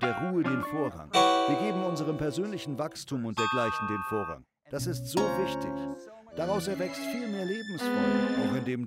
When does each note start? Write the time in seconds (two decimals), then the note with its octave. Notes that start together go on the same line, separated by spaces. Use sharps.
0.03 F#4 F5 G5 F6
0.44 F3 C#4 D4 F6
0.63 D4 D5 C#6
1.14 E4 F#4 G4 B4 C#5 C#6
3.37 A5 C#6 D#6 G6 D#7 E7
4.77 B1 B2 C#4
5.17 D2 A3 C4 C#4 F4 C5 A#5
6.29 E2 D5 F#6
6.62 C#4 E5 C7
7.13 A6
7.79 G#3 B3 C4 A6